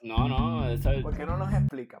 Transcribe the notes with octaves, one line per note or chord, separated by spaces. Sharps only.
B2
A#2
F#1
F#1
E1
F3
F#1
C#2